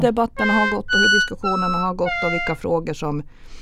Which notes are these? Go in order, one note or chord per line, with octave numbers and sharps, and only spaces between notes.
C5
F#6
E6
F5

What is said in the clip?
debatterna har gått och hur diskussionerna har gått och vilka frågor som